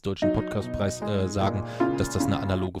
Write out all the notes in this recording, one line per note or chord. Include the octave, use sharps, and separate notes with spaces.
F#3 D#4
B2
G#3
A#2
C#3 F4
C#3